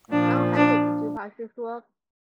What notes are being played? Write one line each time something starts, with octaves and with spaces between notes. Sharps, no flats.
A#2 F3 D4
D4